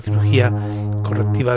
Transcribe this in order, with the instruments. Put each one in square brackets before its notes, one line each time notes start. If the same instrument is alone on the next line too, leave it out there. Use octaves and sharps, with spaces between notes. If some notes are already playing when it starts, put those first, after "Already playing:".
[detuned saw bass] G#2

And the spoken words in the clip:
cirugía correctiva